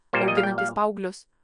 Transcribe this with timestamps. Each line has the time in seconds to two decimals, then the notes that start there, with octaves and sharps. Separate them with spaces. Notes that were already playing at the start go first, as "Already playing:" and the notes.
0.13 A#2 G3 A#3 C5
0.28 D#5
0.37 F5
0.43 G5
0.58 F5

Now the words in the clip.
auginantys paauglius,